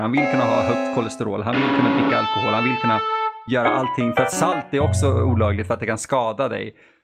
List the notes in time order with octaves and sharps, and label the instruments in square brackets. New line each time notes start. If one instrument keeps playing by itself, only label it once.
[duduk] C4 [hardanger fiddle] G#4 E5 [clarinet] C#5 [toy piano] F#5
[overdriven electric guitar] G2 C#3
A4
[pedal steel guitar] D#4 F4 G#4 C#5 F#5
B5
D#5
A#4 B4 D5 E5 G5
F#3 D4
D5 F5 G#5
[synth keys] F#2 A#2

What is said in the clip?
han vill kunna ha högt kolesterol, han vill kunna dricka alkohol, han vill kunna göra allting för att salt är också olagligt för att det kan skada dig